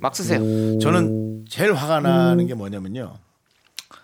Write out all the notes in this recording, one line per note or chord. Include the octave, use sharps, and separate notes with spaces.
A2
F3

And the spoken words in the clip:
막 쓰세요. 저는 제일 화가 나는 게 뭐냐면요.